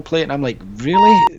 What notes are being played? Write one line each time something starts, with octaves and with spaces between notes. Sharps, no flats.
A#5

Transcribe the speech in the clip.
play it. And I'm like, really?